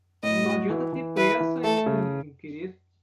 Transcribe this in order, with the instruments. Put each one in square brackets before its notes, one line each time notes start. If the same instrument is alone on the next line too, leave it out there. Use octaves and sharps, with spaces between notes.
[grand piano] A2 [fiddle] D#5
[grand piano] F#4
E3
E3
[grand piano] E4 [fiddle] B4
[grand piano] E3
[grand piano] A3 [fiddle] A4
[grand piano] C#3